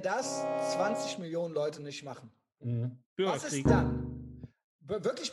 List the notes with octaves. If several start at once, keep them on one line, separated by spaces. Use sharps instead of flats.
C3 E3 C#4 D#5
D2 B2 A#4